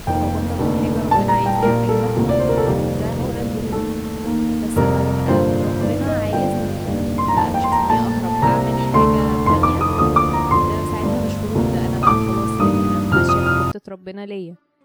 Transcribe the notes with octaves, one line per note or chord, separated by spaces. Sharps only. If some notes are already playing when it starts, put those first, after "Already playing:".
F1 F2 D#3 A#3 G5
F1 D#2 D3 A3
A#1 A#2 G3 A5
A#5
G5
A#1 A#2 G3 A#3 A#4
A4
D2 C3 F3 A#3
D5
C5
A#4
A4
F1 F2 D#3 G3 A#3 G4
C2 A#2 G3 A#3
D#2 D#3 A3 A4
D#2 D#3 A#3
F2 C3 G3 A#4
G2 D3 F3 A#3 C5
G1 G2 D#3 D5
D#5
G1 G2 D3 F3 G5
F1 D#2 D3 G3 A#3
C6
A#5
F2 D#3 A#3 A5
G5
C6
A#5
A#1 A#2 A3 A5
C2 C3 G3 A#3 A#5
D2 D3 A3 C6
F1 F2 D#3 C6
D6
D#6
D2 D3 F3 A#3 D#6
D6
A#5
G1 F2 D3 F3 C6
G1 G2 D3 A3
D2 C3 F3 A#3
D#6
A1 A2 A3 D6
G2 D#3 G3 A#3 D#6
F2 C3 F3 F6
D#6
F6